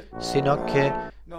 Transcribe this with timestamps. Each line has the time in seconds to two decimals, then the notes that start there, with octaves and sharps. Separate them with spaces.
0.13 A#1 F#4
0.60 A3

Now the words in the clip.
sino que